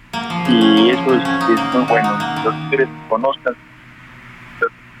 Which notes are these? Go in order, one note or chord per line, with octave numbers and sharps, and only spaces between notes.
A#3
F3
C#3
C#4
A#3
F3
C#3
C#4
D#4
A#3
D#3
F#4
D#4
A#3
D#3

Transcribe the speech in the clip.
y eso es, muy bueno. Los ustedes conozcan